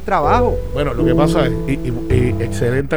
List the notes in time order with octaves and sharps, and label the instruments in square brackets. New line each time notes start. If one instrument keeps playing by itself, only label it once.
[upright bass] F#1 D#3 [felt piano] B4
[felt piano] E3 A4
[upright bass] G2